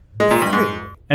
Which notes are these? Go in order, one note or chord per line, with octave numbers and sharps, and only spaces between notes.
G#3
A#2
G2
G#2